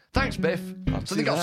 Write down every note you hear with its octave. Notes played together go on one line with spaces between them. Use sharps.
D#1 D2 G#3 C#4
F#3
F1 F2 D#3 C4